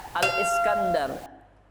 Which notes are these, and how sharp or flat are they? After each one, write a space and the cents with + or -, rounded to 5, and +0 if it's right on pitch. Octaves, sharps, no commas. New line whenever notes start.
F5 -25